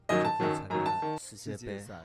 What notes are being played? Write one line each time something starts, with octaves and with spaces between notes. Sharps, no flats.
F#2 D#3 F#3 D#5
A5
F#2 D#3 F#3
F#2 D#3 F#3 A#5
A5
D#3